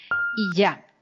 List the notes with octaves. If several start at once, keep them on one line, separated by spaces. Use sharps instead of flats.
F6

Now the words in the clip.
y ya.